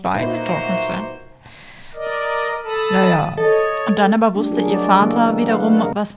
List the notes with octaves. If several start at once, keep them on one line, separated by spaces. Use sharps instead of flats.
A#2 A#3 D#4 F#4 B4 C5 E5
E5
A#4 D5 D#5
A4 A5 B5 D#6
A4 C#5 D#5
G3 A3 D4 G4
F#3 G#3 D4 F#4 G#4 A#4
G#3 F#4 D5
C#3 E3 A#3 A4
F#3 G#3 A3 B4 F5 F#5
E3 F#3 A#4